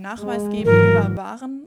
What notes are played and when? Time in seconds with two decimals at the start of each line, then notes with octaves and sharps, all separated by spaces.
0.21 G#3
0.65 G#1 E3 F#3 A#4